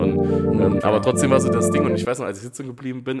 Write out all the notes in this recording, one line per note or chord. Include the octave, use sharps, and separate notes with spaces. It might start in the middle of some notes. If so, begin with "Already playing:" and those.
Already playing: F2 D3 G3 A#3
G4
A4
D5
G2 F3 A3
C5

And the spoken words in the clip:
Und, ähm, klar. aber trotzdem war so das Ding, und ich weiß noch, als ich sitzen geblieben bin,